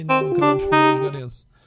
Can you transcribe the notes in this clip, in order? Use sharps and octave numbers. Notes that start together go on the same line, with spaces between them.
C4
G4
F4
D4 G4
D#4